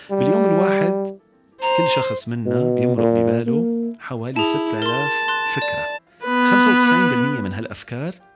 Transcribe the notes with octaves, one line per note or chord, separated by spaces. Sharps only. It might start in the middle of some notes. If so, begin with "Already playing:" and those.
G3
C5 A#5
B2
A#2
A#3
E4 G#4 A5
A#4 A5 C6
C6 F#6
D5
B3 B4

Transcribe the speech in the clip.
باليوم الواحد كل شخص منا بيمرق بباله حوالي 6000 فكرة. 95% من هالأفكار